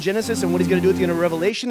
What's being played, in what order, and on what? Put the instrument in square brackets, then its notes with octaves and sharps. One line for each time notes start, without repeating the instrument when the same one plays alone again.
[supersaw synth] F#2 C#3 F3 C4
F2 D3 F3 C4
B2 G3 B3